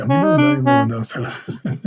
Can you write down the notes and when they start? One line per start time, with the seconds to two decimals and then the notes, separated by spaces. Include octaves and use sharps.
0.09 C#4
0.23 D#4
0.38 D4
0.66 C#4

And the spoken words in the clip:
A mí no, nadie me ha mandado saludos.